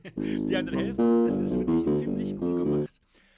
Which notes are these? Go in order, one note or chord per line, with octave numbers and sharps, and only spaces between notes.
G#1
C2
A#2
G1
B1
E2
D2
G1
F2
D2